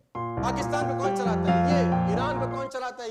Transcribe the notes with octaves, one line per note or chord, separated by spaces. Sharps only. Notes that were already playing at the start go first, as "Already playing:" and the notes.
A#2 C6
C2
A#5
A#2
G5
A#2
G3 G5
F2
F2 F5
F2
A#2 G5
A#1
A#5
A#2
C6